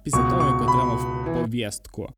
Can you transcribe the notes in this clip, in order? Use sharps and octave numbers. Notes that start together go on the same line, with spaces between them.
C#2 B2 C#6
C#6
B5
E3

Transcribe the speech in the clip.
після того, як отримав повістку.